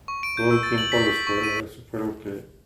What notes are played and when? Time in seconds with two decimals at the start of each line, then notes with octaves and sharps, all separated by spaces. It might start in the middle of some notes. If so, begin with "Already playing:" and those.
0.08 C#6
0.23 D7
0.37 G6
0.51 E6
0.63 A6
0.78 F#7
0.92 B6
1.07 B6
1.27 C#6
1.43 D#7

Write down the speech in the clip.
todo el tiempo a la escuela, eso fue lo que,